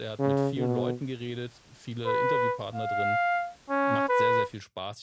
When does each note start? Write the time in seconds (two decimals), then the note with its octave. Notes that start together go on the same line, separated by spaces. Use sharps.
0.19 C#3
0.57 B2
2.06 B4
2.76 F5
3.70 C#4
4.09 B4